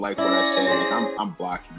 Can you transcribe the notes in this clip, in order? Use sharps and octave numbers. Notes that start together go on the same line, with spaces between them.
C#4 E4 D5 A#6
G#4 C5 D5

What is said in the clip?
like what I said. Like I'm I'm blocking.